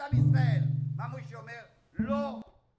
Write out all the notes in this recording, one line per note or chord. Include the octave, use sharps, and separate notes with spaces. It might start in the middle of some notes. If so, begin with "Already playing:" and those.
B2 D3
A3